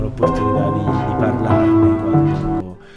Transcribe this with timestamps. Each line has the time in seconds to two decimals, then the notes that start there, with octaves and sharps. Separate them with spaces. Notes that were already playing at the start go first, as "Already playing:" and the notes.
Already playing: C3
0.23 E2 C5
0.55 D3
0.87 C2
1.18 B2
1.50 A2 E4
1.82 A2
2.13 D3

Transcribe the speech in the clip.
l'opportunità di, di parlarne quando,